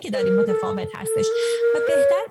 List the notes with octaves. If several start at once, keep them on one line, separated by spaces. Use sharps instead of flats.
C5
A#4
A4
A4
A#4
A#4
C#5